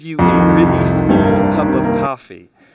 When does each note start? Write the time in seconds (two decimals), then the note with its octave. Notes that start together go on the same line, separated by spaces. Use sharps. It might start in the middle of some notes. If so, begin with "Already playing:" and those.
0.19 C2 F2
0.34 D#3
0.49 C2
0.64 C3
0.79 C2
0.94 D#3
1.09 G2 C3
1.23 A#3
1.39 D4
1.54 D#3
1.68 C3
1.84 A#3